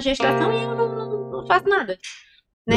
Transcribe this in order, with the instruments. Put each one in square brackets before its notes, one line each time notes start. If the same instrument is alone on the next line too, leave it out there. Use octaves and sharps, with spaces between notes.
[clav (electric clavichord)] C3 A#3